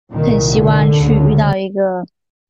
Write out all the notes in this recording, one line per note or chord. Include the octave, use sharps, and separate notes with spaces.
C2 A#2 D#3
D3
D2 C#3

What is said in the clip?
很希望去遇到一个，